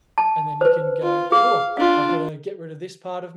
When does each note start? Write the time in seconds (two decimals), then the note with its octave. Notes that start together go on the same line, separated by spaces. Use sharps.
0.18 A5
0.61 B4 C5
1.02 F4
1.32 G#4 F5
1.77 D4 F4 F5